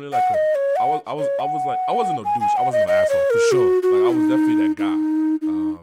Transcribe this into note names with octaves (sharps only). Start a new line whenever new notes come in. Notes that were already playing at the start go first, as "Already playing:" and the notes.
F#5
D#5
C#5
F#5
C#5
F#5
G#5
G#5
F#5
D#5
D#5
C#5
A#4
F#4
F#4
D#4
D#4
D#4